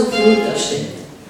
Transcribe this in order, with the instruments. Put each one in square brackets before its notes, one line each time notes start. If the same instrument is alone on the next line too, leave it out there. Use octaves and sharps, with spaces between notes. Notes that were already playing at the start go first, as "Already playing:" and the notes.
[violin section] C4 F4 G#4 F5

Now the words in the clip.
و فرود داشته.